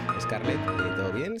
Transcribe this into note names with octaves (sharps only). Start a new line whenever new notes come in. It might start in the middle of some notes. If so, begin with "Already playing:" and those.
Already playing: B1 A#2 F3
D#6
G#1 F#2 D#3
D#6
F6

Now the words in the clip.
Scarlett, eh, ¿todo bien?